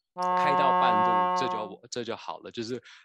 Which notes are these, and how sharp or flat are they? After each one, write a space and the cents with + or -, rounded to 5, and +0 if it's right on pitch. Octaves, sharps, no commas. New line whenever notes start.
F#3 -35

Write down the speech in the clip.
开到半路，这就我这就好了。就是